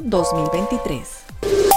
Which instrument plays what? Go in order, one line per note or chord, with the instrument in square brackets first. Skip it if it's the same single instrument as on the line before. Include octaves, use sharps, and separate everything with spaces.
[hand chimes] B4 C#5 F5 A5 B5 C#6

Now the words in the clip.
2023.